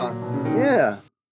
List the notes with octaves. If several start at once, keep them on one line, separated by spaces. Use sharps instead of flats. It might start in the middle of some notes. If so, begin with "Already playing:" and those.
Already playing: F#3
A#2
B2
C#3
D#3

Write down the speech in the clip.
Uh-huh. Yeah.